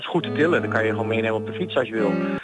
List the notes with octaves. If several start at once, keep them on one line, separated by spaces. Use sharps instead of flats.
A2 G#3 B3
G#2 A3
F3 G3 C#4